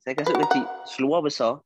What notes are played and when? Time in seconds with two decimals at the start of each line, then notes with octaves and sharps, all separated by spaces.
0.18 D#5
0.26 B4
0.35 F#4
0.43 A#5
0.51 F#5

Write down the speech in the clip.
Saiz kasut kecil, seluar besar.